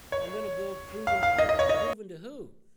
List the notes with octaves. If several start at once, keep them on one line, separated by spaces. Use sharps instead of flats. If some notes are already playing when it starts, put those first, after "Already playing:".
C#5
F5
F5
D#5
D#5
C#5
D#5